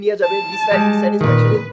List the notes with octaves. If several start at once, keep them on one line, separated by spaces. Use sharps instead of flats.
A5
G3 G#3
A#2 D#3 B4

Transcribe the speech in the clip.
নিয়ে যাবে ডিসস্যাটিসফ্যাকশনের